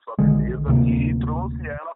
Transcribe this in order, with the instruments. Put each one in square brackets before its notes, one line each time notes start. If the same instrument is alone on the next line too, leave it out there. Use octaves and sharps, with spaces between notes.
[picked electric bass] A#1 D3 D#3 G#3
D1 D2 C3 A#3